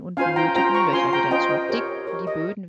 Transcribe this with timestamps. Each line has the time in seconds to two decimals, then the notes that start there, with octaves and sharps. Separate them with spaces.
0.17 C#4 F4 C5 F5 G#5
0.36 G5 A#5
0.56 C#4 F4 C5 G5 A#5
0.75 A#5 C#6
0.93 C#4 F4 C5 G#5 C6
1.13 G5 A#5
1.31 C#4 F4 C5 D#5 G5
1.50 D#5
1.69 G4 A#4 C#5
2.07 G4 A#4 C#5
2.27 D#5